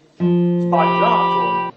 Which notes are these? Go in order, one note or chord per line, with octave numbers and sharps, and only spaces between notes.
F3
G4 B5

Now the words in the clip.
Sbagliato.